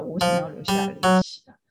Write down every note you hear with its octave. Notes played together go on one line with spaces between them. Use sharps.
F3
G3
F#3